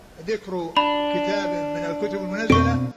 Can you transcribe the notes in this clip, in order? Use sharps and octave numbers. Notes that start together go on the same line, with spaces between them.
D4 B5
F2 B2 C4 C#6 D7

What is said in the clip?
ذكر كتاب من الكتب المنزلة